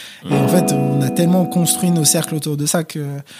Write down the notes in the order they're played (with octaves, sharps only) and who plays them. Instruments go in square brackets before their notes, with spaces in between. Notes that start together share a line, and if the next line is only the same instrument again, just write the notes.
[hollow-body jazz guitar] G3 A3 B3 C#4 E4 G#4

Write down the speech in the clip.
Et en fait, on a tellement construit nos cercles autour de ça que